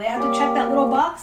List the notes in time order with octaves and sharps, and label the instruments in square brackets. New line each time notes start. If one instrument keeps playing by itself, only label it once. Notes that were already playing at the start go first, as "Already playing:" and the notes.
[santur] G3 C#4 G4 [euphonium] A#3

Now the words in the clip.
they have to check that little box